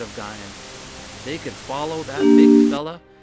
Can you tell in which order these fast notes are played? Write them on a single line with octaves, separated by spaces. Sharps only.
G4 D4 A#3